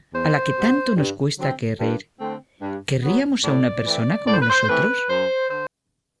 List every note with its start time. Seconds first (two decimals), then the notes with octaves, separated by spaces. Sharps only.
0.14 E2 C5
0.55 B2 G3 B3
0.96 G2
1.37 D3 F#3 C4
1.79 G2
2.20 D3 A3 C4
2.61 G2
3.03 F#3 B3
3.44 A2 D5
3.85 E3 A3 C4
4.26 A2 D5
4.34 C5
4.42 B4
4.50 C5
4.68 E3 A3 C4 B4
5.09 F#2 C5
5.50 D3 C5